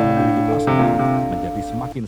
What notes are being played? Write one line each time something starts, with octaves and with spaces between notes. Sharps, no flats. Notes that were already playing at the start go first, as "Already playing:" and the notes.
Already playing: A2 D5 F5
D4
A4
C3
A#2 F5
C3